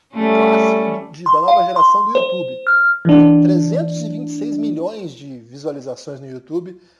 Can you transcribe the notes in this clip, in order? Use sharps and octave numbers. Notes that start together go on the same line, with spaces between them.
G3 A3 C#4
C6
F5
C6
C5
F6
E3 D4